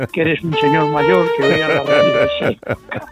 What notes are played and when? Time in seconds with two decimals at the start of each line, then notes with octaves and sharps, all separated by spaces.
0.52 A4
0.97 A#4
1.41 D#5
1.86 D5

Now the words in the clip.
eres un señor mayor que oía la radio.